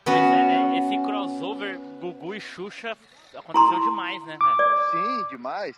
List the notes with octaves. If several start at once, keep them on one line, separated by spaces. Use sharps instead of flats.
B3 C#4 F#4
E4 A#5 C6
D6
D5